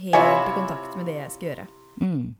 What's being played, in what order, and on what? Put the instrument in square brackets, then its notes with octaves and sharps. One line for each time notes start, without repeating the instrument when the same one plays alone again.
[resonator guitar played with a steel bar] C3 E4 [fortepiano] F4 C#5 [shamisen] G#5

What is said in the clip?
helt i kontakt med det jeg skal gjøre. Mm.